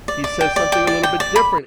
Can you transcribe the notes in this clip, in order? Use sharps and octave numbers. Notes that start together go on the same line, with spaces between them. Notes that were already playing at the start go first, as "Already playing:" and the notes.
D5
D5
G5
D5
G5
D5
G5
D5
B5